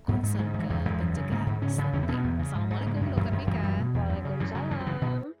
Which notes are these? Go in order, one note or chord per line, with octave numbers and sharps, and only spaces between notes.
G#2 B3
G#2
F#3
G#2 G#3
G#2 D#3
E3
E2 E3
E2 G#3
F#2
C#3
G#2 A#3
G#2
C#3 C#4
C#3
E2 C#4
B3
B2 C#4
B3
E2
C#3
G#2
G#2
G#3
C#3 A#3
G#3
F#2 F#3
F#2 E3
F#2 D#3
F#2 E3
F#2
B2
E2
F#2
C#3
F#2 E3
C#3 F#3
F#2 E3
F#3
C#3 E3
B2 D#3